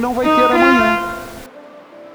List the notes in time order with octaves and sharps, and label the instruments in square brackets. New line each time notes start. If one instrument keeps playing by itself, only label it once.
[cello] D#4
F4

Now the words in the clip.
não vai ter amanhã.